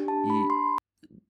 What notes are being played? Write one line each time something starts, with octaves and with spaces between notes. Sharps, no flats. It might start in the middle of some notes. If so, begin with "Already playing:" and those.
Already playing: D4 G4
A5
B5
C6